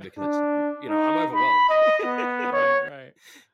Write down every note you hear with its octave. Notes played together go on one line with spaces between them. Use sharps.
D4
D#4
B5
D#5
B3
C#5